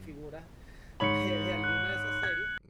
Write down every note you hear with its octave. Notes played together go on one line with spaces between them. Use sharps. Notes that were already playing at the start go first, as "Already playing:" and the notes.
G#2 C#5 B5 C#7 F#7
F#6
G#6